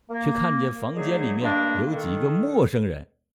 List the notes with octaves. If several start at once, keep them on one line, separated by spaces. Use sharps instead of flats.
A#3
D3 D#3 F#3 A3 G#4
G2 G#3 A#3 D4
D#3 A4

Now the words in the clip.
却看见房间里面有几个陌生人，